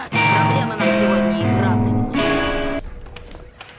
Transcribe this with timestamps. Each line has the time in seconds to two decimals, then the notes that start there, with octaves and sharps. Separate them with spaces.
0.12 C#2 A2 D#3 G5 A#5
0.80 G#3 E4 C5
1.41 G#2 B2
2.15 C#4 D4 E4 G#4